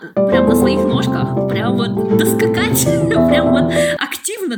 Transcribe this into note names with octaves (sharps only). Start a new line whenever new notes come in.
G3 D5
E2 C5
E2 A4
G3 C5
A3 C5
C3
C4
C3
G3 D5
A2
G3
G3
A3 G4
A2 A4
C4 G4
A2 A4
E2
C3
E3 D5
E3
E2 E5
C4 D5
E2 E5
E3
D5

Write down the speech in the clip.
прям на своих ножках, прям вот доскакать, прям вот активно